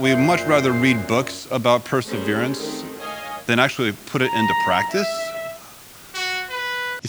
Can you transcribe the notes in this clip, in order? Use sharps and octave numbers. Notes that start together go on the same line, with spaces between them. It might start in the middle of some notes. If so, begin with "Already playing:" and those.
F#2 A#2 C5 E5
G3 A3 C#4 G#4 A#4 C5
D#3 A3 C4
C#5 D#5 F5 G#5
A#5
E5
F#4
B4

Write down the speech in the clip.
we much rather read books about perseverance than actually put it into practice. You